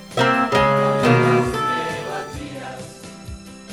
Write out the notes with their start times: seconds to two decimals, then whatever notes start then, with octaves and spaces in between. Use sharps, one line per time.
0.17 A#3 C4 E5
0.52 C#3 G#3
1.03 B2 D#3 A#3
1.54 A4